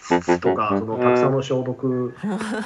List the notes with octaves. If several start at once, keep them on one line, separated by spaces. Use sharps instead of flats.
F2
F2
F#2
G2
B2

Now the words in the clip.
とかそのたくさんの消毒